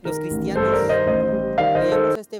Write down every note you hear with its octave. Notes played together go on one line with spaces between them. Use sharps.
D#3 A#4
A1
G2 A4 C5
A#4 D5
D#3
C5 D#5
A1 C5 D#5
G3
D#3 D5 F5
C5 D#5
D#3
A4 C5